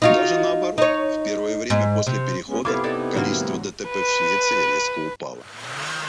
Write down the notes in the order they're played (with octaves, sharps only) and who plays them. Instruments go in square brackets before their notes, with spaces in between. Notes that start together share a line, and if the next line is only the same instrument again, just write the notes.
[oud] D#4 F4 F#4
D#4 C#5
G#2
C3
[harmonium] G#3 B3 C#4
[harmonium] C3 B3 E4 [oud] F4 A4 B4 [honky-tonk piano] D6 G#6
[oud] D#4 A4 D5
[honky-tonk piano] G#2 D3 F#3 [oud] E3 A#3 F#4
[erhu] B4